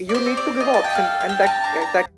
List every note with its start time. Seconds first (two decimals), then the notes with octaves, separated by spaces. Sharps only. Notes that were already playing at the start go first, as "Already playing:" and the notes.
0.09 D5
0.14 C5
0.26 C4
0.37 D5
0.60 F4 D#5
0.74 A5
0.84 G5
0.95 A4 F5
1.20 F5
1.29 D4 G5
1.42 A#5
1.46 A5
1.64 D4 A#5
1.82 A#5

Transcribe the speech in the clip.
you need to give option and that that